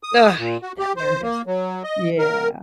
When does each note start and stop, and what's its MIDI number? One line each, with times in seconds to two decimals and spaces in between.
0.03 0.34 87
0.38 0.57 46
0.62 0.72 66
0.79 0.93 67
0.97 1.21 72
1.22 1.42 58
1.46 1.83 54
1.84 2.10 75
2.18 2.48 70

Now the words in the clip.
Ugh, I hate that mm-hmm. narrative. yeah